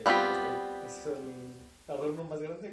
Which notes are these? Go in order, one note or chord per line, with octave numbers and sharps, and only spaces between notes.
G3 B3 C4 F4 G4